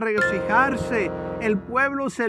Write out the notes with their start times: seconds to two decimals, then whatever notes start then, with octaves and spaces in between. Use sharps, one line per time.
0.18 C2 F2 D#3 C5 F6 A6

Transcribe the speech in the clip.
regocijarse. El pueblo se